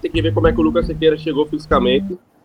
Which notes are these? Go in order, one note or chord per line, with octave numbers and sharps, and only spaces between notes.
G#2
A#3
D#3
G3